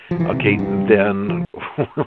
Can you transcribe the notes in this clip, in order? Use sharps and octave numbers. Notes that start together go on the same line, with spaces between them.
F3
E3
C3
G#2
G2
F3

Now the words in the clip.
okay, then